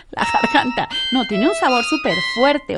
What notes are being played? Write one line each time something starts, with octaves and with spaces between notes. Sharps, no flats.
A#5 E6
G6 C7
E5
D#6 F6
C6 B6